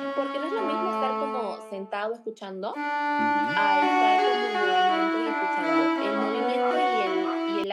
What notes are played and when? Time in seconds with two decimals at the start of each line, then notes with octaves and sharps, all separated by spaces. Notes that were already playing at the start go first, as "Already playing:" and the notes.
Already playing: C#4
0.58 A3
2.74 D4
3.46 D4
3.82 F#4
4.19 G#4
4.55 F#4
4.91 E4
5.27 D4
5.63 E4
5.98 C#4
6.35 B3
6.71 F#4
7.07 E4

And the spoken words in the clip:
Porque no es lo mismo estar como sentado escuchando a estar como en movimiento y escuchando. El movimiento y el, y el